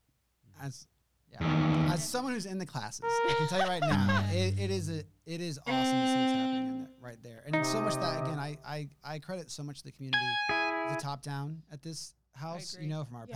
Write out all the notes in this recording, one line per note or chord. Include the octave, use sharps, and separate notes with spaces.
E2 D#3
A#4
G2
C4
C3 D#4 D#5
G#5 G#6
E4 G#4